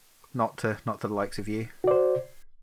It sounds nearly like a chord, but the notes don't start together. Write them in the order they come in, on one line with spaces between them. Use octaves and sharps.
F#4 D5 C5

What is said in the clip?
Not to not to the likes of you.